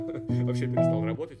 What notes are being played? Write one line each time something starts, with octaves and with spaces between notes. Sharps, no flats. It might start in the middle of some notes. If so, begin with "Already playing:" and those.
Already playing: E4
B2
E3 E5